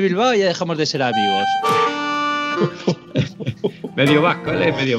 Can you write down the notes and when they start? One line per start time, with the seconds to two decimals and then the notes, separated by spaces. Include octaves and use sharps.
1.13 G5
1.64 A4 A#4 D6
1.86 D4
2.56 F3
4.06 F3 A#3 E4
4.46 A#1 C3 C#4 D#4 A#5